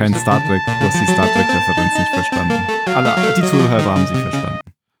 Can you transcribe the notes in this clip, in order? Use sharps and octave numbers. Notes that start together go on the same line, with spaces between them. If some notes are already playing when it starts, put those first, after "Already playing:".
A#2 A5
C#3
A#2
C#3
F3
F#3
A3
A#3
C4
D#4
D#4
C#4
C4 A5
A#3
A3
F#3 F5
A3
F#3
A3
F#3 D#5
F#3
F3
D#3
C#3
C3
C#3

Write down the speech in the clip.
akademisch- Star Trek, du hast die Star Trek-Referenz nicht verstanden. Alle, die Zuhörer haben sie verstanden.